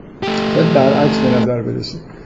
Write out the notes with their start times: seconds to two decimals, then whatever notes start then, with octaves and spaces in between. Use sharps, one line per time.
0.23 A3 G4